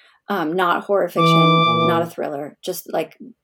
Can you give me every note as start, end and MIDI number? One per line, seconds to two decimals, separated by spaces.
1.17 1.62 52
1.17 1.96 86
1.65 2.02 46
1.65 2.02 52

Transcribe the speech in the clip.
um, not horror fiction, not a thriller, just like